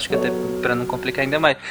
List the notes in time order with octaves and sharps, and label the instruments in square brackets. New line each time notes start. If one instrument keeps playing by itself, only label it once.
[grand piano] F#3 B3 F#4 A4 C#5